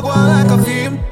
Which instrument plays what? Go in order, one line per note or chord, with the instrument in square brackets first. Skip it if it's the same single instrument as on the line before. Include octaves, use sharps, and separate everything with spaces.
[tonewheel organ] B2 G3